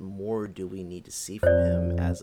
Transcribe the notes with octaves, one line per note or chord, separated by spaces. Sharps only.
F2 C5 D5